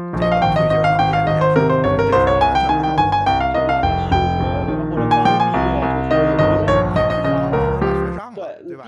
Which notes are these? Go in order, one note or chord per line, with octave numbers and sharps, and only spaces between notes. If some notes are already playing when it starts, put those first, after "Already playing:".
Already playing: F3
A#1
D#5
F5
G#1 G5
D#5
G#1 D#5
F5
G#1 G5
F5
G#1 D#5
C5
C3 A#4
C5
G1 C#5
A#4
C2 C5
C#5
C2 G#5
G5
D#3 G#5
G5
G1 G#5
G#5
C2 G5
F5
C2 D#5
F5
F1 G5
F1 G5
A#1
D#3
A#2
G#5
F3 G5
G#5
C2
C2
D#3 D#5
G1 D#5
A#1 C#5
A#1 D#5
D#5
C#3 D#5
C#2 A#4
F3 G4